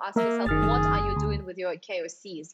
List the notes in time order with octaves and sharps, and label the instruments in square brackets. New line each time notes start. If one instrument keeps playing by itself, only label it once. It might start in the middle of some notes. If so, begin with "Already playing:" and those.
[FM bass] A#3 [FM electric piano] A#4 E5
[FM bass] F#1 [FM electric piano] D#3 F6 A6 [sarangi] G#4
[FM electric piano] D2